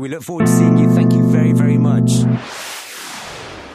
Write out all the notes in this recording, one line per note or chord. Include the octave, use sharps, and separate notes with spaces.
B2 F3 A3